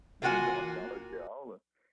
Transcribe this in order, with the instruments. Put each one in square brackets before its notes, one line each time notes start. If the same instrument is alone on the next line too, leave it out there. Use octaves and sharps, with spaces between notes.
[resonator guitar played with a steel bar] A3 A#3 F4 F#4 F#5 G#5